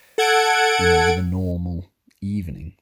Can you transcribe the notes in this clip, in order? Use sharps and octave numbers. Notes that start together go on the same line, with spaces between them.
A4 F#5 G#6 D7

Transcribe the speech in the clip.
you know, with a normal evening.